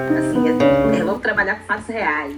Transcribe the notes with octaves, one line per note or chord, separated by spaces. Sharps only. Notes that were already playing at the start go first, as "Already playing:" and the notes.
Already playing: C3
D#4
B3
C#3 D4
A3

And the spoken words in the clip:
Assim, é, é, vamos trabalhar com fatos reais.